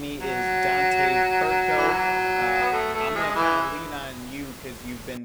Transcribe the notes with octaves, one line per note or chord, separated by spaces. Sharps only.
F#3
E3
F#3
B3
A3
A3
G#3
E3